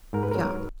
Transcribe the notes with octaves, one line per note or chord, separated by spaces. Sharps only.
G#2 A#4
B4
F#3 A#4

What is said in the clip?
Ja,